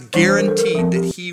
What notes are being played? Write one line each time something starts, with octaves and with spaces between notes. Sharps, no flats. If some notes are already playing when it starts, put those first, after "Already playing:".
E3 G3 D4 C5
C5
A#4
A4
A#4
F3 C4
G4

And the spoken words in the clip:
guaranteed that He